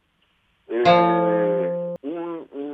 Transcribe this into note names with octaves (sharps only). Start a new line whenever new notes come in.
F3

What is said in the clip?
Eh, un,